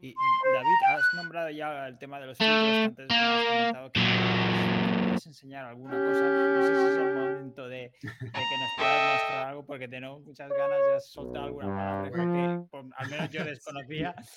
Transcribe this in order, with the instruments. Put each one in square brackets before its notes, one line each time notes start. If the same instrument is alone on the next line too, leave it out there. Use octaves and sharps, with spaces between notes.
[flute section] C6
C5
A#5
G5
F#6
[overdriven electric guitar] A3
A#3
A#2 F#3
[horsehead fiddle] C#4 G4
[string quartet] A#5
A4 D#5 E5 G5
[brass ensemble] C#5
B1
G2
F3